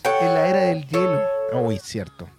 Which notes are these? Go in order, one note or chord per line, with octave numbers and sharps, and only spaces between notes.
A4 C#5 F#5 G5
A4 C#5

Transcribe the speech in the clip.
en la era del hielo. Uy, cierto.